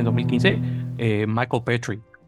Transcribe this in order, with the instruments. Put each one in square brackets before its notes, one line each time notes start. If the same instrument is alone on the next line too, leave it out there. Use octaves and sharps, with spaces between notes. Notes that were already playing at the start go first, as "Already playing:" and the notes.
Already playing: [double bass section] E2 B2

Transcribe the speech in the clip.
en 2015, eh, Michael Petrie,